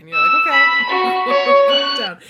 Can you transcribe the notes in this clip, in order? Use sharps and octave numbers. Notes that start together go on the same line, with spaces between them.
E6
B5
F#4
C#5
F#6